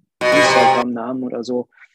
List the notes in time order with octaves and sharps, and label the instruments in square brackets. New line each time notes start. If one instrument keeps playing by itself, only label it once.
[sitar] B2
B2
C3